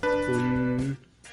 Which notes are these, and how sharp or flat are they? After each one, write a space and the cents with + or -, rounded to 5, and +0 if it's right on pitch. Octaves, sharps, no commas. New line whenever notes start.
D4 +0 B4 +0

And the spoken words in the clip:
un,